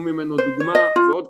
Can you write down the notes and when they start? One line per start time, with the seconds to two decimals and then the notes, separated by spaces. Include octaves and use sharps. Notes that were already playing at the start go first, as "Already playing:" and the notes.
0.38 C5
0.60 C#5
0.75 D#5
0.96 F4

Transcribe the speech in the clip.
ממנו דוגמה ועוד